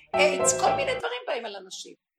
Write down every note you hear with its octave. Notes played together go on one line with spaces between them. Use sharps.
F#3 E5 G5
A1 C5 E5
A1 E5 G5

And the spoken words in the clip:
איידס, כל מיני דברים באים על אנשים.